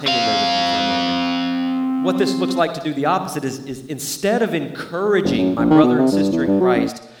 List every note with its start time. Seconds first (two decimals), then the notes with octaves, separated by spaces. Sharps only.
0.07 C4 F5
5.24 F#1
5.37 F#2
5.58 A#1
5.70 D#3
5.83 B2
5.98 C3
6.11 G2
6.32 E2
6.47 G2
6.60 F#3
6.75 A1